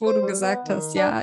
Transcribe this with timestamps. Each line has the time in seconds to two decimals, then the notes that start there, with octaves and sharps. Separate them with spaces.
0.06 C5
0.22 G3
0.41 B3
0.65 D#3
0.96 D4